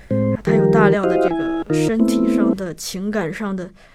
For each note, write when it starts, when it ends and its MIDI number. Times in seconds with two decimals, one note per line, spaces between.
0.11 0.35 45
0.11 0.35 56
0.11 0.35 60
0.11 0.35 72
0.47 0.94 51
0.47 0.94 53
0.47 0.94 55
0.47 0.94 67
0.47 0.94 70
1.04 1.28 64
1.04 1.28 66
1.04 1.28 67
1.04 1.28 72
1.04 1.28 75
1.04 1.28 77
1.31 1.62 64
1.31 1.62 80
1.70 1.88 51
1.70 1.88 63
1.70 1.88 65
1.70 1.88 70
2.00 2.53 57
2.00 2.53 59
2.00 2.53 60
2.00 2.53 64